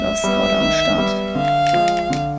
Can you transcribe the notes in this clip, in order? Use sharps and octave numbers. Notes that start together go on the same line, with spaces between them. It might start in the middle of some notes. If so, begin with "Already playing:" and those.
Already playing: E5
G3 B3
D#3
G3 B3
D3 F5
F3 G#3
D3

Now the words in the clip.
lost gerade am Start.